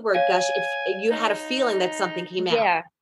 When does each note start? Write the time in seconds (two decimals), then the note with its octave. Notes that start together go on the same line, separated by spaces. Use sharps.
0.14 C#5 F5 G#5
1.11 D#4